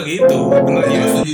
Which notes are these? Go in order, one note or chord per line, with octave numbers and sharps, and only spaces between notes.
C#3 F3 A3 C4 C5
C#5
A#2 A3 C4 C#5